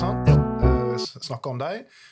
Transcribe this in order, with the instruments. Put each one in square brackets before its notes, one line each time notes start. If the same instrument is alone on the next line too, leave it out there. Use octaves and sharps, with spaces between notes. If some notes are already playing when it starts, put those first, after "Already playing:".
Already playing: [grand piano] B1 B2
[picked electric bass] D2 D3 [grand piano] A3
[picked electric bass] C2 C3 [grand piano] F#4